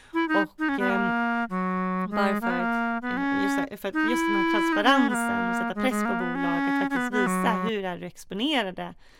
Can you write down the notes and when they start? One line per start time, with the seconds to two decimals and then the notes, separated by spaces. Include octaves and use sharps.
0.14 E4
0.29 D#4
0.59 D#4
0.69 C#4
0.79 B3
0.90 A#3
1.50 F#3
2.11 G#3
2.41 A#3
2.50 B3
2.59 A#3
3.02 B3
3.17 C#4
3.93 D#4
4.08 E4
4.72 D#4
4.83 C#4
5.09 B3
5.14 A#3
5.75 G#3
5.90 G#3
6.05 A#3
6.20 B3
6.35 C#4
6.90 C#4
6.96 B3
7.11 B3
7.27 F#3